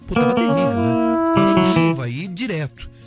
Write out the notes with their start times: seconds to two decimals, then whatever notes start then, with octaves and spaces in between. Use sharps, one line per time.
0.16 A#3 B3
0.37 A#3
0.47 C#4
0.57 A#3
0.77 E4
1.37 G3
1.57 F#3
1.76 E3